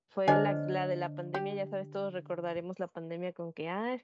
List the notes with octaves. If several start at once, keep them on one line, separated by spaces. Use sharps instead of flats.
D3 D4 C5 C#5 D#5 G#5 F6
G4